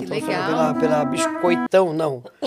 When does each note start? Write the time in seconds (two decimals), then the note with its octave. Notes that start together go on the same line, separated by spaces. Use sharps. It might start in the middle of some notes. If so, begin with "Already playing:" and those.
Already playing: C4
0.19 D#4
0.35 E4
0.51 C4 D#4
0.59 B3 E4
0.67 C4
0.73 C#4 E4
0.83 C4
1.15 E4
1.25 D#4
1.35 E4
1.47 B3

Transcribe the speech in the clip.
Que legal. Pela, pela Biscoitão, não.